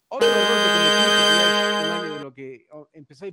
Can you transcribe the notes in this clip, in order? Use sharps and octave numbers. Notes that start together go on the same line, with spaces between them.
G#3 A#4 G6